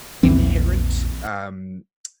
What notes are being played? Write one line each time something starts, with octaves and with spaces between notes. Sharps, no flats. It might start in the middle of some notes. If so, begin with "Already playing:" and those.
A#1 E2 E3 C4